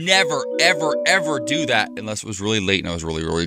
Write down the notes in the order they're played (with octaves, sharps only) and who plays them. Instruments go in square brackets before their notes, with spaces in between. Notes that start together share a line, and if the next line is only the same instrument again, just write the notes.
[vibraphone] A#3 B4
C#5
D#4 F#4
D5
C#5
B3 D5
D#4 F#4
B3
D4